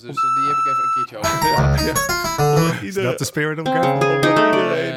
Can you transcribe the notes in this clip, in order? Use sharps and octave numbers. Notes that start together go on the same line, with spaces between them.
E6
E4
A#5
C#2
D#4
C#5
F4
E4
D3
E3
C4
C#3
G#4
D#4
A3
D5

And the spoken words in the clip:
Dus eh, die heb ik even een keertje overgeslagen. Ja, omdat Is iedereen... dat de spirit of gravel? Omdat iedereen...